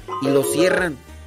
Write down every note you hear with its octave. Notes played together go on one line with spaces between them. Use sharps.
F#4 G5 A#5 C6 D#6
F#4 G#4 A#4 C#5 D5 F5
E4 F4 G#4 B5
A4 C#5 F5 D#6
G4 A4 B4 C#5 G#5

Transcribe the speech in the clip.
y lo cierran